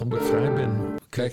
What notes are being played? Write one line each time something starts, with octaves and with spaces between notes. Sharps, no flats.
A4
D3 A3 A#4
G4
A4
G2 G4
D3 A3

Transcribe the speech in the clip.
omdat ik vrij ben. Kijk